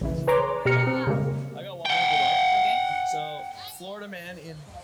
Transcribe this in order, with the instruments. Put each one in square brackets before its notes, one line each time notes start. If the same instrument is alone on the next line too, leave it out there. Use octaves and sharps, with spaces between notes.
[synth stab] A#1 C#3 E3
G#4 B4 C#5 A#5 C6 D6
B2 G4 A#5 F6 C#7
C4
C#3 G3 G#3 A#3
[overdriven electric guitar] F#5 G5